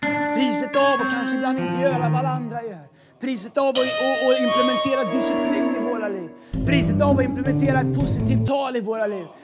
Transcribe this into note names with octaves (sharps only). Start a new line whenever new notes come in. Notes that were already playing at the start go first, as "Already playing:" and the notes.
D4
C#5
C4
F3
D#3
D#5
C#6
B3 D4 E4 A#4 C#5
G#1
E3
G2
C#4
D3
C3
G#1
A2